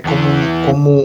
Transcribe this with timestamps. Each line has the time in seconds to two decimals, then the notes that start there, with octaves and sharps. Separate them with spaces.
0.05 E2 E3